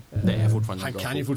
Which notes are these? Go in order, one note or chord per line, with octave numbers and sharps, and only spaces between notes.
G#2
F#3
A2